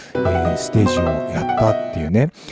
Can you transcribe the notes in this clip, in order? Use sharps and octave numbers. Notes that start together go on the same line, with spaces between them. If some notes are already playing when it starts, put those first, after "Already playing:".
C3 F#3 B4
E5
F#5
D#5
B2 F#3
C5
D#5
E5
B2 F#3 G5
F#5
E5
D#5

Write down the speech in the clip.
えーステージをやったっていうね、